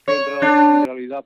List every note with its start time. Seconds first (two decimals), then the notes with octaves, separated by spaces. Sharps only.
0.08 C#5
0.42 D4